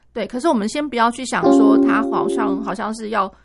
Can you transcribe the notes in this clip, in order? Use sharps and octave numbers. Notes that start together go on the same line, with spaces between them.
C#4 F4 G4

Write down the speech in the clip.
对，可是我们先不要去想说它好像好像是要